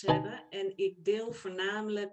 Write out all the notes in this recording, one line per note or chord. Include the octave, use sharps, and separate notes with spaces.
D#4 B4 G#5 A5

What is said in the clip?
hebben. En ik deel voornamelijk